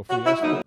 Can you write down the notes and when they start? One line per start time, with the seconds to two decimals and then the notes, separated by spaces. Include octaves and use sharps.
0.10 F#4
0.26 E4
0.41 B2 F#3 A#3 D#4